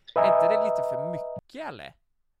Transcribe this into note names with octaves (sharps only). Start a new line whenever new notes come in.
B4 D#5 E5 G#5 A#5